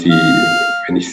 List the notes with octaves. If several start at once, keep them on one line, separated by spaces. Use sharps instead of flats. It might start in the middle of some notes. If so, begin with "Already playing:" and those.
F5